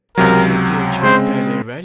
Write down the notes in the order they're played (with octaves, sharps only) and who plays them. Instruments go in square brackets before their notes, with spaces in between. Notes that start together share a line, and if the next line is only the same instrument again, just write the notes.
[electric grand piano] C#2 C3 F#3 [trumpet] A#4
[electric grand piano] C#3 G#3 C4 [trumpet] C5